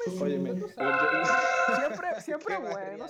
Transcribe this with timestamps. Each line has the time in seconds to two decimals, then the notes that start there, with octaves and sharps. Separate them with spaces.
0.06 F#3
0.80 C5 F5 F#5 E6